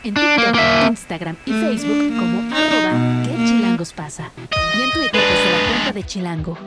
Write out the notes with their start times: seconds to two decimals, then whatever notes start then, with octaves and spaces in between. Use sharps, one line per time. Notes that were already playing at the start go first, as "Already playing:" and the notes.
0.16 D4
0.38 A#3
0.54 A#3 E5
1.48 A3
1.81 D4
2.12 A#3
2.54 D#4
2.90 B2
3.36 A#3
4.53 D#5
5.14 G#3 D4 B4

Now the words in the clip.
en TikTok, Instagram y Facebook como arroba que pasa. Y en Twitter desde la cuenta de Chilango,